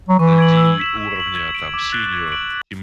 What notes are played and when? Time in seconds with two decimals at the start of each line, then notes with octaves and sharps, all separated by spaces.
0.09 F#3
0.19 E3 C#6
0.38 G#6 D7 F#7
0.57 E6
0.78 G#6 B6 E7
0.97 E6
1.16 B6 F#7
1.35 G#6
1.55 D7 F#7
1.74 D6
1.92 F#6 A6 D7
2.12 G#6
2.32 D7 F#7